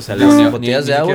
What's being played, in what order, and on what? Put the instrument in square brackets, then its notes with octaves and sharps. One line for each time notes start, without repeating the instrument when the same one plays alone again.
[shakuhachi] D4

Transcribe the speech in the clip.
O sea, Digo, las ni, botellas ni de agua.